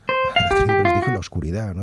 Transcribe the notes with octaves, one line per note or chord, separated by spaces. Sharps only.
C5
F5
G4
G4
F4
F#4